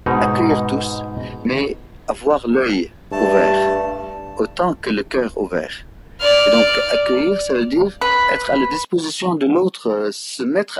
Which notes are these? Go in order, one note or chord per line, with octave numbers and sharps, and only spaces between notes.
G#2 B2 D#4
G2 A3 A5
D5 F6
B4 B5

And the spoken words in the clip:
Accueillir tous, mais avoir l'œil ouvert, autant que le cœur ouvert. Et donc accueillir, ça veut dire être à la disposition de l'autre, euh, se mettre